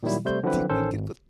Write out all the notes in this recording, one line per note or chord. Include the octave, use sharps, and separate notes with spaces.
A#2 D#3 F#3 G3 E4
C3 G3 A3 C5 G6
D3 F3 F#3 C4 E4 B4
A1 D#3 C#4 A4 C5
G#1